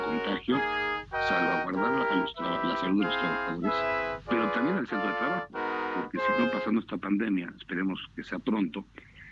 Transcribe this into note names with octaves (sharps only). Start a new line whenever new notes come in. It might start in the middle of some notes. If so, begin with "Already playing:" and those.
Already playing: G#3 C#4 F#4 A#4
A#3 D#4 G#4
F#4 A#4 D#5 G5
E4 G4 A#4
C4 E4 G4 B4 E5
C4 E4 G#4 C5 F5
C4 E4 G#4 B4 E5
F4 G#4 B4 D5
F4 A4 D5 F5
G#3 B3 D#4 F#4 A#4
F4 G#4 C5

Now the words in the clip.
contagio, salvaguardar a los la salud de los trabajadores, pero también al centro de trabajo, porque si no pasando esta pandemia, esperemos que sea pronto,